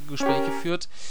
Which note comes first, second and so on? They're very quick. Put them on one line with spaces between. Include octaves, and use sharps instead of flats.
C#4 C#5 G4 A#4